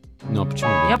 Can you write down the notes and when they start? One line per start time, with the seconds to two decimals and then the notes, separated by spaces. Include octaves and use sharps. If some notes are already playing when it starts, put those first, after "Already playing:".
0.22 C#3 G3
0.62 C#5 D#5 G#5 B5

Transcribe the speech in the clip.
Ну, а почему бы Я нет?